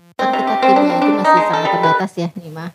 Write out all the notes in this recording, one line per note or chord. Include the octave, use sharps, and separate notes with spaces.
C4
C3
G4
C4
D4
C4
D4
D#4
G#3
A4
G3
B4